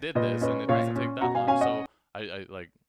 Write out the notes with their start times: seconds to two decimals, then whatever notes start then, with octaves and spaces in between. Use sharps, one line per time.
0.15 A#2 B4 D#5
0.41 C#4 B4 D#5
0.69 A#2 C#5 F5
0.96 C#4
1.21 B2 F#5 A#5
1.35 F5 G#5
1.47 C#4 F5 G#5
1.61 D#5 F#5